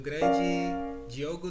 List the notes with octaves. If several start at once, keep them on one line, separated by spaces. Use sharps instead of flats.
C#4 A#4 D5 F5